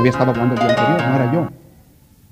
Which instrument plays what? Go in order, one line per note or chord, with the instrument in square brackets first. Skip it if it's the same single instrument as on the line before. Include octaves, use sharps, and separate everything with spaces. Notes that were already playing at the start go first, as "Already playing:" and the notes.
Already playing: [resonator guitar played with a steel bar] C5
C#3
A#2
G#3 F5
D#5
G#3 C#5
A#2